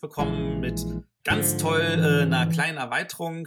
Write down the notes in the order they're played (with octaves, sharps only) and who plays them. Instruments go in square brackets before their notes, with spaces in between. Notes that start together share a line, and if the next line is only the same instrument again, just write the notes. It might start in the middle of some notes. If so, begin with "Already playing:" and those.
[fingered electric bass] A#1 E3 G#3
G#2 D3 F3
[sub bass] E3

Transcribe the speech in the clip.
bekommen mit ganz toll äh, einer kleinen Erweiterung